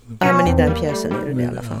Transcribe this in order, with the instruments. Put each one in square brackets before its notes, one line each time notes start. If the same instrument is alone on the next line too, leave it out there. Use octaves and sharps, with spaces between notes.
[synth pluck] B2 [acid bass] C#4
[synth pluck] E2 [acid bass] C4
[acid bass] B3
[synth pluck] G3 [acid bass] A#3
[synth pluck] G3 [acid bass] A3
[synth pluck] G3 [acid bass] D#4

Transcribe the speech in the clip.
Nej, men i den pjäsen är du det i alla fall.